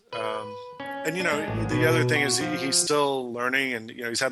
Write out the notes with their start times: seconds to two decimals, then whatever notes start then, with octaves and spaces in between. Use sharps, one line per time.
0.13 B4
0.80 C#4
1.20 D4
1.32 G#3
1.48 A1
1.71 B2
2.16 F#4
2.41 F3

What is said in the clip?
Um, and you know the other thing is he's still learning, and you know he's had